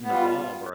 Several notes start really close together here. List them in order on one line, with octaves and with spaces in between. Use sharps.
B3 G3 F4